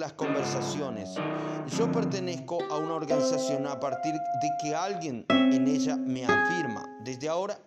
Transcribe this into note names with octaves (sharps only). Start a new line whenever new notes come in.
C#4 G4 A4 C5 D5 D#5
G#2 C#3 F4 A4 C5 F#5
F#2
D#3 F#3 D#4 A#4 D5
D2 G2 D3 F3 C4
C3
G4
C4 E5
F5
C4 C#4 E5
G#4